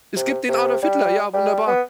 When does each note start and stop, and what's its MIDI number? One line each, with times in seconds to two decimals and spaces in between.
0.16 0.39 48
0.49 0.77 48
0.83 1.18 55
1.34 1.62 55
1.67 1.81 59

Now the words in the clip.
Es gibt den Adolf Hitler, ja, wunderbar.